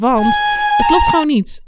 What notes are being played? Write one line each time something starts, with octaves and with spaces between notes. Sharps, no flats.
G#5
A#5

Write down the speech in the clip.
Want het klopt gewoon niet.